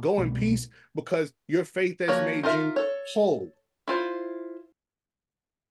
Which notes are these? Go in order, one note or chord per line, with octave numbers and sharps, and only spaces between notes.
C2 B2 A3
F3 A#3 F#4 C#5
D#4 F4 A#4 E5
A4 C#5
E4 F4 C5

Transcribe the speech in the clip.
Go in peace because your faith has made you whole.